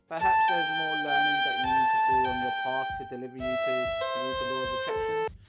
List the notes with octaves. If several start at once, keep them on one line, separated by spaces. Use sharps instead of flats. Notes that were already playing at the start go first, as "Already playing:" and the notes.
A5
G5
G5
A5
G5
E5
C5
A4